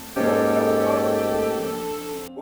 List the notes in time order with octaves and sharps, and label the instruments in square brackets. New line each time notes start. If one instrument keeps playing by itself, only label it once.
[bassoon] G#2 [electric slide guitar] A#3 C#4 [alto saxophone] G4 [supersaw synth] A4